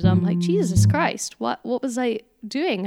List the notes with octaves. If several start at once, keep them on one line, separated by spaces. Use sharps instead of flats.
G#2 F3
G#2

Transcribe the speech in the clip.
and I'm like, Jesus Christ, what what was I doing?